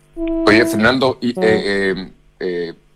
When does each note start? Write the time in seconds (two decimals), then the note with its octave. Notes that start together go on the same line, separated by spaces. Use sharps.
0.18 E4
1.37 F#3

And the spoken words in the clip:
Oye, Fernando, y, eh, eh, eh,